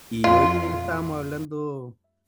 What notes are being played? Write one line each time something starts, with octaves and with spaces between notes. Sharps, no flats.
F2 F4
A#2